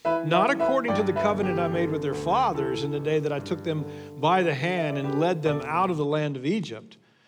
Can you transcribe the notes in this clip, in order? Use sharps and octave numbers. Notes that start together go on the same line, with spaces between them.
E3 B4 E5
B4 E5
E3
B4 E5
G2 D5 G5
B4 E5
G1
G4
D3
D2
E3 A4
A1
G2
D3
D3
D3
E5
D5
D3 G4 B4
E1 A4 D5